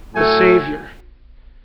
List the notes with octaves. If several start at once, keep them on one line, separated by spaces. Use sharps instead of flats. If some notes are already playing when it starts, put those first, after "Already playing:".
A2 F#3 A3 G#5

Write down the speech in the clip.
the Savior